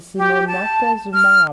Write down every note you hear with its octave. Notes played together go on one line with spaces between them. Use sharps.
G4
A5
F6